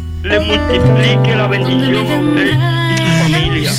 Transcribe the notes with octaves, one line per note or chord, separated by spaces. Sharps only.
D#4
D4
B3
A3
G3
G3
F3
F3
E3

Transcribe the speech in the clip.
le multiplique la bendición a usted y su familia.